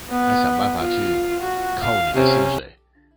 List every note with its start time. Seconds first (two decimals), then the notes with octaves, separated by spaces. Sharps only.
0.10 B3
0.78 F4
1.40 F#4
1.81 F5
2.15 C3 C#4